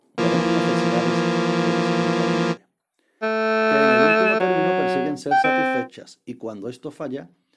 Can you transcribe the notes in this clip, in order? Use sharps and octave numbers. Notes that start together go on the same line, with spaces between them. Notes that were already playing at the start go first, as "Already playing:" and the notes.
E3 F3 A#3
A3
F#3
G5
C4